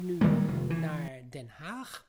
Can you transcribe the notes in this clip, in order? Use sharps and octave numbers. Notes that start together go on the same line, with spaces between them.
D#3 G3 G#3 A#3
F1
E3